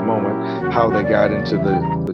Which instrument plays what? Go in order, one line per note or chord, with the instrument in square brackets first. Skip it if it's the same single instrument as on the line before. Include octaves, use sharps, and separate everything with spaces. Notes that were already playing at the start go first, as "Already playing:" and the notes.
Already playing: [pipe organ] A#2 F#3 C#4 G4 A#4 [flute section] E4
[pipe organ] E2 C#3 F#3 A#3 C#4 [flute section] F#4
[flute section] F#4
F#4
D5
[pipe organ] E2 C#3 E3 G3 [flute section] E5
[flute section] G5
A#5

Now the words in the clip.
moment how they got into the the